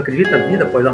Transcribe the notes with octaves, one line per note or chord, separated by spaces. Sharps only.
A#2 G#3 C#4 F#4 G#4 B4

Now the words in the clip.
acredita na vida após a